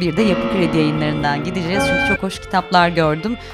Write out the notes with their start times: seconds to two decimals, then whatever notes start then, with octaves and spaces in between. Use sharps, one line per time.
0.17 B2 A3 A#3 F4 C#5
1.75 A#1 E2 C#4 G5